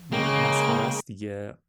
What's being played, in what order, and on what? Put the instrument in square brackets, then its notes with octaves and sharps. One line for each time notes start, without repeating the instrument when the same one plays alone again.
[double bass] C#3 [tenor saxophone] G#3 [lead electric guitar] A#3 [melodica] G5